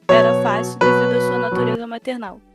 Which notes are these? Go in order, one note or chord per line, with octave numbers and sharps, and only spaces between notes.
B2 F#3 C#5
B2 F#3 B4
B2 F#3